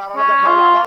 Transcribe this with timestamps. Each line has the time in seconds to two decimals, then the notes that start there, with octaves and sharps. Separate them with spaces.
0.16 C#4
0.47 F4